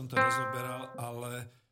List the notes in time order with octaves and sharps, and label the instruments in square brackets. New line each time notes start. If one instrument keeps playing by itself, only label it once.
[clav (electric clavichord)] C4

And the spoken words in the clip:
som to rozoberal, ale